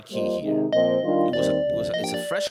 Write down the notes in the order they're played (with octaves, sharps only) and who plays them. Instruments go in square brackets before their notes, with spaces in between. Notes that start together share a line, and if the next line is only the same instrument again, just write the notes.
[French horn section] G3 A#3 F4 C5 D#5
C3 D#3 G#3 D#4
[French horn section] A#2 F3 C4 [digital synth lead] D#5
[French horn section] D#3 G3 D4 F4
[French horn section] D#2 D#3 G3 C4 [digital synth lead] D5
[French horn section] D2 C3 F3
[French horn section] F3 A#3 D4 G4 [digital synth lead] D#5
[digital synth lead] G5
D5